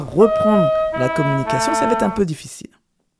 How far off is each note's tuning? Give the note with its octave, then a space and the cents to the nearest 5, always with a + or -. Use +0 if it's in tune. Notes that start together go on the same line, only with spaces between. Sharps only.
D#5 +25
E4 -20
A3 +30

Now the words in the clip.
reprendre la communication, ça va être un peu difficile.